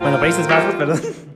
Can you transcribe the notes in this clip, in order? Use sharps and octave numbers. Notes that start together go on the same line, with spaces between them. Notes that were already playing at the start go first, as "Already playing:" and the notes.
A2 F4 A#4 C5 G5
G3 A#3 F4 G4 A4